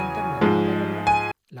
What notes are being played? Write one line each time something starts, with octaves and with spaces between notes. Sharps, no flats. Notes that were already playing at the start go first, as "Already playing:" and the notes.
Already playing: E2 C#3 F#3 G#5
G#2 F3 G#3
G#5